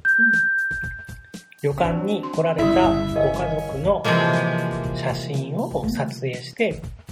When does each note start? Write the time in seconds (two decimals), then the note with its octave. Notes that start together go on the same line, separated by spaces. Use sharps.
0.05 G6
1.78 C4 D4 F#4
2.23 C6
2.59 G1 C#3 G3 E4 E5
3.16 C#4 A#4 D#5 F5
4.04 C3 E3 F3 G#3 A#3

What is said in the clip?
うん。旅館に来られたご家族の写真を撮影して、